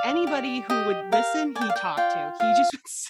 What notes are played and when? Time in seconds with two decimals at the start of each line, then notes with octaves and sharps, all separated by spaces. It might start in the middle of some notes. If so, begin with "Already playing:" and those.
Already playing: D5 F5
0.27 G4
0.70 G4 D#5
1.12 A#4 F5
1.55 D5 G#5
1.61 G5
1.70 F5
1.76 G5
1.97 F4 G5
2.40 F4 F5